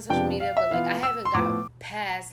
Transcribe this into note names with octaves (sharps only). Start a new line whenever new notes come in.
F2 C3 F3 B3 D4 G5
F5
E5
E3 B3 F4 F5
E6
C6
A2 F3 B3 D6